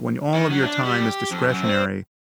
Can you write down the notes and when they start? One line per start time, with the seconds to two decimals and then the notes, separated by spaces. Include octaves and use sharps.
0.35 D#3
0.50 F#3
0.62 D4
0.84 G3
1.01 G4
1.31 F2
1.48 F#2
1.64 C4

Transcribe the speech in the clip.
when all of your time is discretionary,